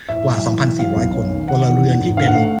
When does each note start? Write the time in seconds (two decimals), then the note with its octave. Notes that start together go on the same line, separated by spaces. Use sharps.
0.09 A2 E5
0.27 F#3
0.43 E3
0.61 E3
0.79 F#3 F5
0.96 B1
1.13 C#4
1.30 D#3
1.47 D#3 F#5
1.66 E2
1.83 A1
2.00 G#2
2.17 D3 F5
2.26 F#5
2.35 A3 F5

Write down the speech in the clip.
กว่า 2,400 คนพลเรือนที่เป็น